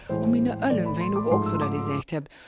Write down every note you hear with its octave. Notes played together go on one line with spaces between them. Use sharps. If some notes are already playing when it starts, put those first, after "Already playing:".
A2 E3 G#3 C5
A2 E3 A3 D5
B5
C6
D6
G#2 F3 A3 C6
E6
C6
D6